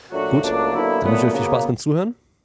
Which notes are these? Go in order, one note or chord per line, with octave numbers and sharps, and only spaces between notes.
A#2 F#3 A3 D4 F#4
C#2 C#3 F#3 A3 A#3 D4
D3 F#3 B3 E4
A#2 F#3 A3 B3
C#3 F#3 A#3 B3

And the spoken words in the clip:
Gut, dann wünsche ich euch viel Spaß beim Zuhören